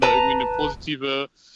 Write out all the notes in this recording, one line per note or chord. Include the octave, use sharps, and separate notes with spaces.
B4 A5 A#5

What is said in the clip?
da irgendwie eine positive